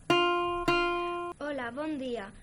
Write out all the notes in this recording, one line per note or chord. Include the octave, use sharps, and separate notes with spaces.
F4
F4